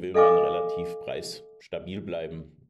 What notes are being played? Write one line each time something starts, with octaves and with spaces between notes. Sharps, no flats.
A4 D#5 F5 G#5 D6